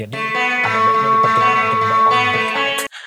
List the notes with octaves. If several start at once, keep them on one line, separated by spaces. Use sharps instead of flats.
A3
B3
A3
A3
A3
B3
A3
A3
B3
A3
C#4